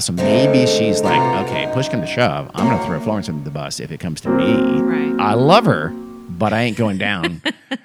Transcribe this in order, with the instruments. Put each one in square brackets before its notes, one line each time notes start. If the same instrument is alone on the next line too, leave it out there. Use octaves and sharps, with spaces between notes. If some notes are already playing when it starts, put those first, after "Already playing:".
[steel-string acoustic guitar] D3 G#3 A3 C4 D#4
C3 B3 F4 G4 F#5 A#5
F#2 D#4
F#2 A2 F#3 A#3 C#5
[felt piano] F#3 A#3 C4